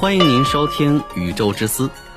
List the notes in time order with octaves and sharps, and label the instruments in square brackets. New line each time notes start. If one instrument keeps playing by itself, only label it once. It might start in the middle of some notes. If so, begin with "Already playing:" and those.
[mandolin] D5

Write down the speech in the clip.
欢迎您收听《宇宙之思》，